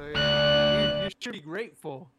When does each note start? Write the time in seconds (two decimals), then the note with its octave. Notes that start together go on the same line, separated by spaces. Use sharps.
0.16 D2 D5 F#6